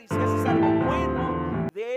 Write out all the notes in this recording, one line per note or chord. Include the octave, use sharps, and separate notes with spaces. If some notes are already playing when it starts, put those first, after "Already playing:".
G2 F3 A3
A2 E3 G3 G5
A5
D2 C3 F3
E2 D3 F3
A2 E3 G3